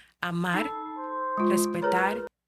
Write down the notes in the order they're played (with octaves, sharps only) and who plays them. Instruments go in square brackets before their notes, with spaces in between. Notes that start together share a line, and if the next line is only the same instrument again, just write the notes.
[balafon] D#4 [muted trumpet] A4
[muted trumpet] C5
[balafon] G#3 F4
[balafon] G#4 B4 C#5 [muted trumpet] A#4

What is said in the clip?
amar, respetar,